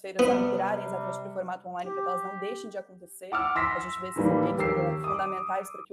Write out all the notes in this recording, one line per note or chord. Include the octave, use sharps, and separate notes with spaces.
C3 G3 B3
G4
F#5 D6 E6 F6
C6 E6 A#6 B6
A2 D#3 E3 G3 A#3
D#2 G4 A#4 E6 C7
D6 D#6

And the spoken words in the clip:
feiras a migrarem exatamente para o formato online, para que elas não deixem de acontecer, a gente vê esses ambientes como fundamentais para que